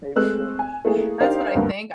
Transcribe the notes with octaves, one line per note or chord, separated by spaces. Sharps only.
G#3 A3 C4 E6 F#6
G#5
A3 A#3 E4 G#4
D4 D#4 G4 A#4 C5 F5
D2 G2 A#3